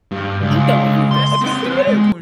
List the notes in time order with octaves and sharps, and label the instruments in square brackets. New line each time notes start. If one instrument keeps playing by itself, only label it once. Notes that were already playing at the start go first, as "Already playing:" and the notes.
[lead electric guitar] G2
C#2
C6
C4 B4
G#3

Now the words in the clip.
Então, Vitor. Festa é... estranha com